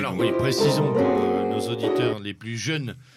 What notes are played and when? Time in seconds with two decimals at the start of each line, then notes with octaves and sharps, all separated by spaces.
0.19 E4 F4 G4 C5 D#5
0.57 C3 G3 G#3 D#4 A4 A#4
0.95 A#3 C4 C#4 F#4 G#4
1.83 D4 E4 F#4 G#4 D#5